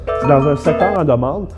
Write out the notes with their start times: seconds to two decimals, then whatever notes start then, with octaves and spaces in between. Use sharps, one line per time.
0.07 A4 B4 D5 E5 D6 E6
0.22 B3 A#5
0.40 A#5 D6
0.65 A#3 C4 A#4 B4 E5
0.79 D#5 G5 G#6 C7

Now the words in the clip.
C'est dans un secteur en demande.